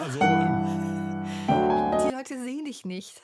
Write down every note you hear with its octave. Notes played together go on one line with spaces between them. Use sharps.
G2 E3 F#5
D2 D3 F#3 G5
G#5
D#5